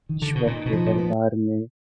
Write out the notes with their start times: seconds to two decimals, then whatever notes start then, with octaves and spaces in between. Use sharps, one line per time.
0.09 D#3
0.22 D3
0.35 B2
0.47 A#2 D#4
0.66 B2
0.73 F3
0.86 A#2
0.98 B3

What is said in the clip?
ईश्वर के दरबार में